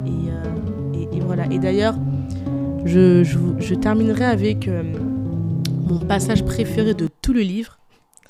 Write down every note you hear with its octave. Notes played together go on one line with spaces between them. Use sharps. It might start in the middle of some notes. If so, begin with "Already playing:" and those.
Already playing: C3 G#3
E2
E2
F#2 A3
G#3
F#2 A3
C#3
F#2
C#3 E3
F#3
C#3 G#3
A3
C#3 C4
F#2
F#2
C#3
F#2
F#2
C3 C#4
E2
E2
C3
C3
C3
G#2 C4
G#2 A3
C4
G#2
G#2 C4
G#2
G#2
G#2
G#2
G#2
A3
G#2 C4
G#2
E3
G#2
C3
C3
E2
E2 F#3
E3
C3 F#3
C3
G#2
D#3
G#2 E3
F#3
G#3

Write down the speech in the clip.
Et, voilà. Et d'ailleurs, je, terminerai avec mon passage préféré de tout le livre.